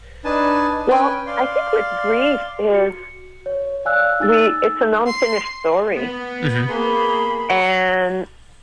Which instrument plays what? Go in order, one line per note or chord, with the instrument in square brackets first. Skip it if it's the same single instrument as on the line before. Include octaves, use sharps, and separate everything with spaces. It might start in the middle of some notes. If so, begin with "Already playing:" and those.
[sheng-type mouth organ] D4 D#4 B4 G#5 A5
C#4 B4 G5 G#5
D5 F5 C6
[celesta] F#4 C#7
C#5
D5 F5 G#5 E6 F#6
D#4 G#5 E6 A6
[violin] C6
[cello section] B3
[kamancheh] A#3 [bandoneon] G#4 C6 [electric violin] B5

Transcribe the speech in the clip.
Well, I think with grief is we it's an unfinished story. Mm-hmm. and